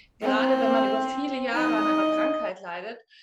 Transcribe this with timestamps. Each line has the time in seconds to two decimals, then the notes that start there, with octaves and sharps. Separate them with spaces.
0.22 C4
1.54 D#4 D#5